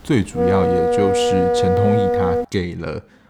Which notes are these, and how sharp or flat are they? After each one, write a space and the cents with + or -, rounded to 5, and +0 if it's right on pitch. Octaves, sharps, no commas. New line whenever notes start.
B3 -40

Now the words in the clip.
最主要也就是陈通义他给了